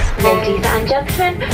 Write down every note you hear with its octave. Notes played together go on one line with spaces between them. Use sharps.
A3 A4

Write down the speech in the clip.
Ladies and gentlemen,